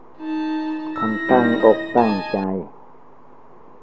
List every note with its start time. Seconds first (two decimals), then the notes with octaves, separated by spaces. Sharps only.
0.18 D#4 A5
0.96 E4 E6 A#6
1.29 G3 D#4
1.60 D#5
1.97 D#5 G#5 A5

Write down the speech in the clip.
ท่านตั้งอกตั้งใจ